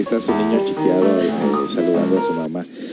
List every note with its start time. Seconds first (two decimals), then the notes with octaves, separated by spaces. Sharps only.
0.06 C#5
0.28 E2
0.53 G3
0.77 D#3
1.02 A3
1.28 D2
1.41 G#2
1.54 D#6
1.79 E4
1.94 C#2
2.16 A#4